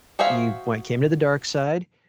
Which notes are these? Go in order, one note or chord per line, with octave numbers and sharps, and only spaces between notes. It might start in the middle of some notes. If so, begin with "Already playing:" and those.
F#4 G#4 C5 E5 F5